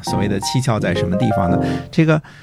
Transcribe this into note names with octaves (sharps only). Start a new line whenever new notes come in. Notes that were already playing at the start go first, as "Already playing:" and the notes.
C2 A#2 F3 G5 A#5
G5 A#5
G1 G2 F3
G#4 C5
C5 D#5
G5
D5 F5
F2 C3 D#3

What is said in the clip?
所谓的蹊跷在什么地方呢？这个